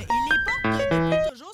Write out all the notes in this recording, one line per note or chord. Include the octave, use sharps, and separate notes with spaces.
A#5
G6
B6
A2
C#5
E3
D#5